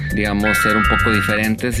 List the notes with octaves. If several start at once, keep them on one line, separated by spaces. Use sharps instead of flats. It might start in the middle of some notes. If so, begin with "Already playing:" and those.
A6
F6 G6 G#6 B6 C#7 E7
E6 A#6
D#6 F7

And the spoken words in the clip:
digamos ser un poco diferentes